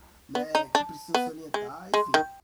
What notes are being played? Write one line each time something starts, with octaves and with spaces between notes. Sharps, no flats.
B3
D#4
D4
B3
G#3
G#3
D#3